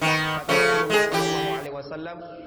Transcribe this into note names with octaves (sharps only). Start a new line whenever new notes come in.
D#3 B3
C#3 F3 A3
G#3 G#4
E3 G4